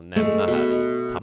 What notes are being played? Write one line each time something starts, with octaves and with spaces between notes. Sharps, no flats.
G#3 A3
B2